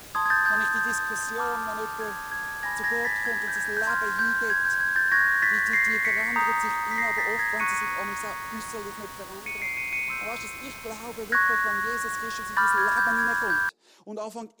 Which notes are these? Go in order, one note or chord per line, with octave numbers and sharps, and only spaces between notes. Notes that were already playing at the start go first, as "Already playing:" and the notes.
A5 C6 D#6 G#6
G#6
G6 A6
G6 A6
G6
G6
A5 D6 F6
G#6
G#6
G#5 B5 D6 G#6 A#6
G#6 A#6
A6 B6
G#6
G6
G#6
G6
C6 F6 G#6
G6
G#6
G6
G#6
G6 A6
C#6 F#6 G#6 A#6
A6 B6
A#6 C7
B6 C#7
A#5 D#6 G6
B6
A#6 C7
A6 B6
G#6 A#6
C#6 F#6 C#7 D#7
C#6 F#6
C#7 D#7
C7 D7
C#7 D#7
C#7 D#7
C6 E6 G6
C#6 F#6 G#6 A#6
B5 D6 F6 G6 A6
G#6
G6
G#6
G6